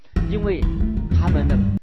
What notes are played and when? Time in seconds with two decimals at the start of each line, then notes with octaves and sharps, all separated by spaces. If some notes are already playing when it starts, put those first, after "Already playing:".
0.16 E3
0.43 F#1
0.62 E3
0.80 A3
0.97 D#3
1.11 E2
1.27 C#2
1.50 G2